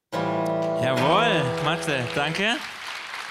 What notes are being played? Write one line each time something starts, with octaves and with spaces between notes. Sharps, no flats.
A2 E3 G3 F4
E2 B3 G4 A#4 C#5 G#5